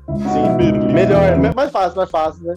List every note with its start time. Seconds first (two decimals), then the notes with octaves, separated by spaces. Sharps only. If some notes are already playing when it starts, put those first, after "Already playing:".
0.08 C#2 E4
0.25 D#4 F#4
0.34 B2
0.43 E4
0.59 C#2 D#4
0.85 B2
0.93 E4
1.10 E2 E4 G#4
1.27 E4
1.36 C#3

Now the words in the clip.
Sim. Berlim. Melhor, mais fácil, mais fácil, né?